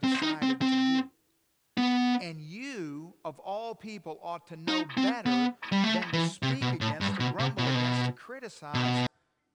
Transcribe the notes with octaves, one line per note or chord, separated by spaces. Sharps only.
C4
D#4
C4
C4
B3
D#4
C4
B3
G3
A3
E3
C3
B2
A2
G2
B2
C3
B2
C3
B2
B2